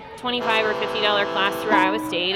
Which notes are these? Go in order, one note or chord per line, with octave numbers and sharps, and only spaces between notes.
A2 C3 E3
D#4 C#5 B5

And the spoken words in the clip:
25 or 50 dollar class through Iowa State.